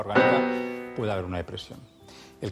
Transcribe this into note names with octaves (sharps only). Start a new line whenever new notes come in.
B2 F#3 B3 C4 G4 F#6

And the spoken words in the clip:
orgánica, puede haber una depresión. El